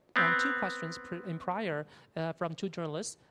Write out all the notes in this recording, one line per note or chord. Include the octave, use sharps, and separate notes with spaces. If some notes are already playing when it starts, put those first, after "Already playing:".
B3 C4